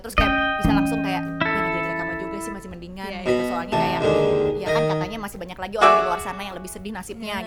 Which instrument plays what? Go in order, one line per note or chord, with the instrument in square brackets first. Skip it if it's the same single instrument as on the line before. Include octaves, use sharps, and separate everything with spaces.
[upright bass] C#4 [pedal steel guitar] D#5 G5
[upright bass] E3 C#4
[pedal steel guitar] E4 A4
[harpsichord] B2 B5
A1 C3 A5
D#2 G#2 D3
D#3 D#5
[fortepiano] F#4 G#4 D5 E5